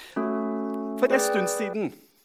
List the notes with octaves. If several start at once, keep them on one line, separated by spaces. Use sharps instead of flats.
A3 C#4 F#4 A4
G#4 B4 D5 G5